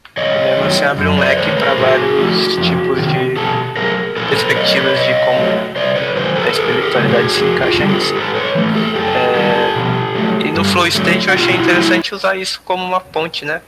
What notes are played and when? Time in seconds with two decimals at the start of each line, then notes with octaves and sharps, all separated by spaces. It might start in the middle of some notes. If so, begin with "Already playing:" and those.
0.17 G#2 C#5 D#5
0.57 D#3 F#3 A3
0.98 F#2
1.17 C5 D5
1.37 D#3 G#3 B4 C#5
1.57 A#4 C5
1.77 A#2 F#4 G#4
2.18 F3 A3
2.57 F2
2.97 C3 D#3
3.37 B2 G4 A4
3.77 F#3 A3 G#4 A#4
4.17 A#2 A4 B4
4.37 A#4 C5
4.56 F#3 A3 C#5 D#5
4.76 B4 C#5
4.96 B2 C#5 D#5
5.36 F#3 A3
5.76 C3 C5 D5
5.96 B4 C#5
6.16 D#3 F#3 A#4 C5
6.36 A4 B4
6.49 A4
6.56 E2 G#4 A#4
6.82 G4 A4
6.96 C#3 F#3 A3
7.09 F#4 G#4
7.35 F2 F#4 G#4
7.62 F4 G4
7.75 D3 G3
7.89 G4 A4
8.16 G#2 A4 B4
8.35 B4 C#5
8.55 E3 A3
8.75 G4 A4
8.95 F#2 G4 A4
9.35 D#3 G3 G4 A4
9.75 B2
10.15 F#3 A3
10.55 G2
10.95 D3 F#3 A3
11.28 F#4
11.34 B2 F4 G4
11.54 E4 F#4
11.74 F#3 A3 E4 F#4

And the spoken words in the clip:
E mesmo assim abre um leque para vários tipos de perspectivas de como a espiritualidade se encaixa nisso, né? É, e no flow state eu achei interessante usar isso como uma ponte, né?